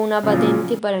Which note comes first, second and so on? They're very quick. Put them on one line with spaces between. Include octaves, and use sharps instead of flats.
C#3 F3 F#3 A#2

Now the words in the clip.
una patente para